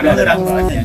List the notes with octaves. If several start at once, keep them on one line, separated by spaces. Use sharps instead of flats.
F#3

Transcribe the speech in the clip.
dulu ada rambutnya.